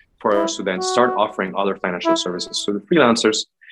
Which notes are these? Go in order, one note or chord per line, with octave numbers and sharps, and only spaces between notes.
E4
F#4
E4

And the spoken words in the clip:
for us to then start offering other financial services to the freelancers.